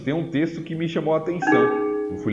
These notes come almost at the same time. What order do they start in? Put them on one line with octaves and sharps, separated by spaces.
C#4 D#4 G#4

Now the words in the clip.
tem um texto que me chamou a atenção. Não fui